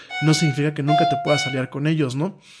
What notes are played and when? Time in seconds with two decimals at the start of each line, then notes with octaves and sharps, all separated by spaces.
0.11 F#5
0.88 F5
1.27 F#5